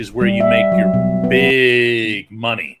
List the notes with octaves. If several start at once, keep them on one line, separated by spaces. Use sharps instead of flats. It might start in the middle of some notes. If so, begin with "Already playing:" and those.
G3
E5
F#3
B2
B3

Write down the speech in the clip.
is where you make your big money.